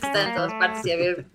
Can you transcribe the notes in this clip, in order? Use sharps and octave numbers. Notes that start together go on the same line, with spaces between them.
C#4
D#3
A#3
E3
A3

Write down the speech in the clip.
que estar en todas partes y a ver